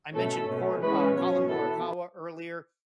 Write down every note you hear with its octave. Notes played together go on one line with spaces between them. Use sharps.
B2 A3 C#4 A4
B2 A3 C#4
E3 G#3 C#4 B4
B2 F#3 C#4 C#5
E3 B3 A4